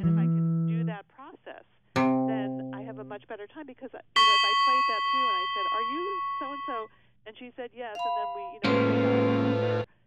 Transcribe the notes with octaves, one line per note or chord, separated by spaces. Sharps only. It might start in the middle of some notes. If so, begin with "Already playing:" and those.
E3
C3
C#6 B6 G7
F5 B5
A2 G#3 A#3 C#4 F4 B4 C5